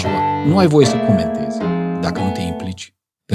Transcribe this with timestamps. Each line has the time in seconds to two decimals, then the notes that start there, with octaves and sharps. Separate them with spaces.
0.03 G2 D3 G4 D#5 A5
0.82 A3 A#3 E4 G#4 D5 E5
1.60 F3 G#3 C4 D#4
2.15 A3 B3 G#5